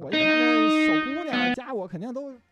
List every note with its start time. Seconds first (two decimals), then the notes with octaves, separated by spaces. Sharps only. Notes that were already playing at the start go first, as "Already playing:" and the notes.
0.13 D#4
1.33 B3